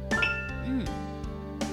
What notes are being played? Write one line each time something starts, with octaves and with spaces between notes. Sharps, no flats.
A6
F6
E7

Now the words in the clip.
嗯。